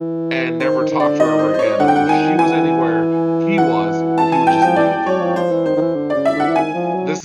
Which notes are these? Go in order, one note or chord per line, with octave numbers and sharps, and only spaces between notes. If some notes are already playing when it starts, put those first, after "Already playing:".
Already playing: E3
D#3 C5
D#3
D#3
D3 D5
D#3 D#5
C5
C5
C#5
D3 F#5
G5
F#5
D#3 G#5
E3 G#5
F#5
A5
G#5
G5
F3 G5
E3 D5
F#3 C#5
F3
F3 C5
E3
D#3 C5
D#3
E3
D3
D5
C#3
E5
D3 F#5
E3
D#3 G#5
F3
F#3